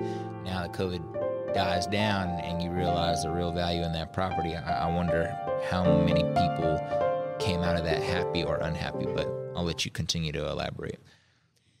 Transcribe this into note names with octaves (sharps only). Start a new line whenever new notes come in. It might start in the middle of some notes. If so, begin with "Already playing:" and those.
Already playing: A2 F3 A3 G4
D5
C5
D5
F5
D5
F5
A5
G5
D5
D3 G3 C4 G5
F5
D5
F5
G5
F5
D5
C5
D3 A3 C4 D5
D5
F5
D5
D5
C5
A4
D5
G4
C5
A4
D5
C5
C3 G3 C4 C5
A4
C5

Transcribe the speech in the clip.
Mm-hmm. Now the COVID dies down and you realize the real value in that property. I, I wonder how many people came out of that happy or unhappy, but I'll let you continue to elaborate.